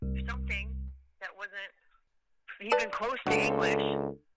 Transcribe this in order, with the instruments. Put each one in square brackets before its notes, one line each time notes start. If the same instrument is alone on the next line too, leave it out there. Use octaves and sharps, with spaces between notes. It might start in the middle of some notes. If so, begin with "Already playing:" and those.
[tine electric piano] C2
[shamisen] B4 D5 A5
[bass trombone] C#2 [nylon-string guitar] D4 F4 A4 [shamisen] F#4